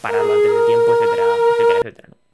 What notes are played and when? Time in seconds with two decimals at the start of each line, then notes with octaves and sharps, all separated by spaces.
0.08 A#4
0.19 G#4
0.48 A#4